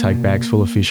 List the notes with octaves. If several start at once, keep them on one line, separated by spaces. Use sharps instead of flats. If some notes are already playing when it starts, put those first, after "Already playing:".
Already playing: A#3
B2